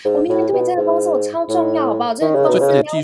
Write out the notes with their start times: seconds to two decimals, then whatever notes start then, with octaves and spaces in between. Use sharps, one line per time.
0.05 G#2
0.30 A2
0.53 B2
0.77 G#2
1.49 A2
2.22 D#3
2.35 C#3
2.48 B2
2.61 C#3